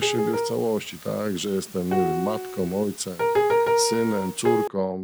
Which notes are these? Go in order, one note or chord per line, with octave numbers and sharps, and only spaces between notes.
G#4
G#4
A#4
F#4
A#4
G#4
A#4
A#4
G#4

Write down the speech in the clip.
siebie w całości, tak? Że jestem, nie wiem, matką, ojcem, synem, córką,